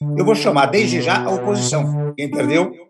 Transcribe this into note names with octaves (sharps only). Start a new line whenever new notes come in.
D3
B2
D3
D4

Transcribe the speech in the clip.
Eu vou chamar desde já a oposição, quem perdeu